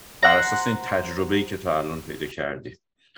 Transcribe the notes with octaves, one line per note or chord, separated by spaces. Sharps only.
C5 F#5 A#5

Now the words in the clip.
بر اساس این تجربه ای که تا الان پیدا کردی.